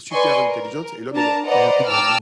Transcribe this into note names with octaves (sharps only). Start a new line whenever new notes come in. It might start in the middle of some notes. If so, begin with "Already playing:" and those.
B4 D5 D#5 G#5 C6 C#6
A#4
D4 A#4 A5 A#5
B4 C5 D5 D#5 F#5 A#5
G5 A5 A#5 D6 E6 F6